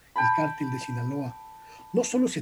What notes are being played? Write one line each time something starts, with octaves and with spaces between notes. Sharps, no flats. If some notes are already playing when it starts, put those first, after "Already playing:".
G5 A5 B5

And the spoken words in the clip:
el cártel de Sinaloa. No solo se